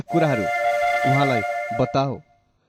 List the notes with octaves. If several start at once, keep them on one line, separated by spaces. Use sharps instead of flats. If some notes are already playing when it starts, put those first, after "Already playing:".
D5 F5